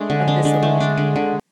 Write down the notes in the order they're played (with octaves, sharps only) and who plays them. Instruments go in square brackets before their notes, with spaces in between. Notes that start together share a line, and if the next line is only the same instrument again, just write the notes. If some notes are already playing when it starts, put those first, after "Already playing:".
Already playing: [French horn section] G#3 [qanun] A3 D4
[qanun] D3
D4
D3
A3
D4
D3
D3